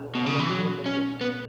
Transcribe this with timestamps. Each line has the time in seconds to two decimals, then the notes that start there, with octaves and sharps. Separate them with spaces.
0.15 B2
0.26 C#3
0.39 E3
0.50 F#3
0.86 C#4
1.21 B3